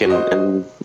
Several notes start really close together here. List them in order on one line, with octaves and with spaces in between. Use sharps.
F#4 D#5 C5